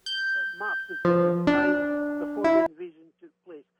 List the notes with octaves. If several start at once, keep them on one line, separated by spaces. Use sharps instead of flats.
G6
F3
D4
E4